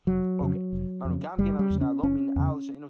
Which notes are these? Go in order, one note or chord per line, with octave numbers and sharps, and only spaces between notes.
F1 F#3
F2 C#3
F1
F2 C#3
F#1 G3
G3
E2 C#3
C#4
F#1 C#4
E2 C#3